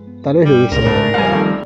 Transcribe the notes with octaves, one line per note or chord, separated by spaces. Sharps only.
G3
C#2 A#2 A#4
C#3 A3 D4
F3 G3 C4 F5 G#5
D#3 A3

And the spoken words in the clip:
tal vez le hubiese dado el lugar